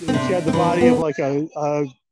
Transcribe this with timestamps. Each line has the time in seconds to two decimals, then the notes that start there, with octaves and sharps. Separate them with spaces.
0.08 C4
0.13 C3 D4
0.48 C4
0.53 E3 D4
0.81 B3